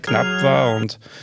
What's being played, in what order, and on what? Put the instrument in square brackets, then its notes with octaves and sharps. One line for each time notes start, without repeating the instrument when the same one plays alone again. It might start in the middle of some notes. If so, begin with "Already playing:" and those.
[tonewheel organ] F#3 G#4 [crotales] F6 F7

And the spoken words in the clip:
knapp war und